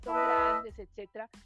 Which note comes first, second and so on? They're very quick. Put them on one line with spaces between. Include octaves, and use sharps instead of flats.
E4 A5 E5 B4 D#5